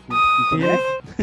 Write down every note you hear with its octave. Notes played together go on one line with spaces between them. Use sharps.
D#6
C5